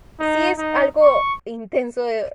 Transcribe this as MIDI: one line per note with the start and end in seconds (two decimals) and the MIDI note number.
0.20 0.52 63
0.58 0.85 63
1.02 1.33 85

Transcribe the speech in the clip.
sí es algo intenso